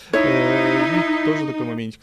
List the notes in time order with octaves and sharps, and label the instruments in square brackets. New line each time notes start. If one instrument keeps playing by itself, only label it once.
[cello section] D#4 [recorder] E4 [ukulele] C#5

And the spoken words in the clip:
э, ну, тоже такой моментик.